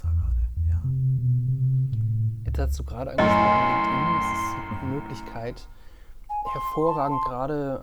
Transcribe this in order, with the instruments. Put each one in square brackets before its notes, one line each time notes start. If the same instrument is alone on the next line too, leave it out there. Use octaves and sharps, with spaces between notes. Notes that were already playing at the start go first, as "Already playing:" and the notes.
[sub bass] E2
A#1
E2
C3
B2
C3
A2
C#2
[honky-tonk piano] F#2 A2 [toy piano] D#5 [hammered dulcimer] G#5 [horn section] C6
[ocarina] G#5
C6
A5
C6